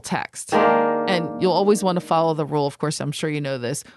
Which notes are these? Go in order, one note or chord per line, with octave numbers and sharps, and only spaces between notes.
D#3 G#3 A#3 D4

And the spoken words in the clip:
text. And you'll always want to follow the rule, of course, I'm sure you know this